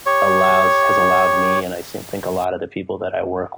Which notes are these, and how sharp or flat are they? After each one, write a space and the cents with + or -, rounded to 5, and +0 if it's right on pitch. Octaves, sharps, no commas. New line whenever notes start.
G4 +10 C#5 +0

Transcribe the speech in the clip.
allows, has allowed me and I think a lot of the people that I work